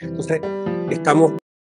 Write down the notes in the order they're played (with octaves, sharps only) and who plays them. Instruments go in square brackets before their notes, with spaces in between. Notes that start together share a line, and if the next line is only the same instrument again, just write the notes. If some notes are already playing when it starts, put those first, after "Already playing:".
Already playing: [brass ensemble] F2 C3 E3 [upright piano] G3
[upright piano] G3
F3
[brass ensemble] D3 A3 C4 [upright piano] E3
[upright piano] G3